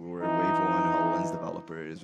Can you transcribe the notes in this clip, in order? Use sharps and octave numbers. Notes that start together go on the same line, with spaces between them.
E3 D#4